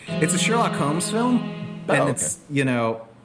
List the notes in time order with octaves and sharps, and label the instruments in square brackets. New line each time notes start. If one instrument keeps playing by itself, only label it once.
[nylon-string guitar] E3 F#3 C5 [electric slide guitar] G#3